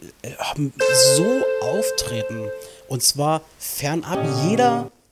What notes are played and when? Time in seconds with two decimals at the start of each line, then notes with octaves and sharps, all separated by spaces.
0.79 A4 C5 G6 E7
4.15 A#2 D3 C#4 G4 D#5